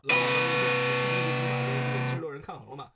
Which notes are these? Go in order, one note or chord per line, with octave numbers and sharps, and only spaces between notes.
C3 B4